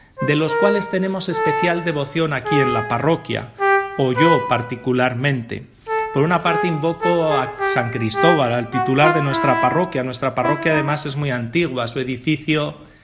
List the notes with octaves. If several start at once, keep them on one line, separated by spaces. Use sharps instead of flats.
C5
A#4
A4
G#4
G4
B4
A4
G#4
A4
G#4
G4
G4
F#4
F4
E4
E4
D#4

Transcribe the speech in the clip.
de los cuales tenemos especial devoción aquí en la parroquia, o yo particularmente. Por una parte invoco a San Cristóbal, al titular de nuestra parroquia. Nuestra parroquia además es muy antigua, su edificio